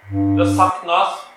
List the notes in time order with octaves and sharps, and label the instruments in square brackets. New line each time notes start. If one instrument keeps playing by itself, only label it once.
[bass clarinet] G2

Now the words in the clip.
Du har sagt noe,